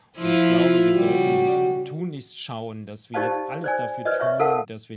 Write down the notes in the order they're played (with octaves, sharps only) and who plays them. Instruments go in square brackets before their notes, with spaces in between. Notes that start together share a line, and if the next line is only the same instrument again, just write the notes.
[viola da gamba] F3 E4 F4
[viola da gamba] C#3 G3 [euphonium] F#4
[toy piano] D#4 G4 C5 D5 F5 A5
C5 D5 G#5
B4 C5 D5 D#5
C#5 E5 C#6
A4 A#4 F5 F#5 A5